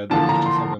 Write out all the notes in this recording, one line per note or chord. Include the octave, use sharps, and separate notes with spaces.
E2 D3 F3 A#3 A5
A#5
C6